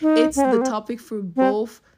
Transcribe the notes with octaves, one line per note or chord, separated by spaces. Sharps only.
D#4
C#4
C4
A#3
C4
C4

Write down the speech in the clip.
it's the topic for both